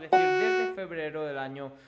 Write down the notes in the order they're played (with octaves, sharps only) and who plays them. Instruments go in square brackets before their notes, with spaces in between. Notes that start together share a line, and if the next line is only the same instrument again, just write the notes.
[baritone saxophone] F#4 [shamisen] F#5